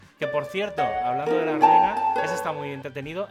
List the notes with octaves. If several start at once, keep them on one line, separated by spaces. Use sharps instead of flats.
D5
C#5 D#5 F#5
D#4 F4 A#4
C#5 G5 A5 A#5
A5
B4 C#5